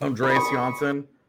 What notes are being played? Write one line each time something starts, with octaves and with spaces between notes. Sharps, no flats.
B5
D#6
C#6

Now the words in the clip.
Andreas Johnsson,